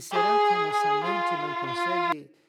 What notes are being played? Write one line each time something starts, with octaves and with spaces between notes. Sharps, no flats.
G#4
G#4
F4
F4